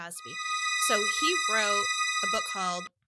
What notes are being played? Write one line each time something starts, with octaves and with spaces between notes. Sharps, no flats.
D#6 B6